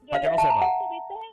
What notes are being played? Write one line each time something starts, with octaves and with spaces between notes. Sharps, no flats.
F5
E5
A5
A#5
F#5